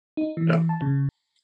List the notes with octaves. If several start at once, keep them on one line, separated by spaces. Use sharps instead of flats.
D#4
E3
A5
C#3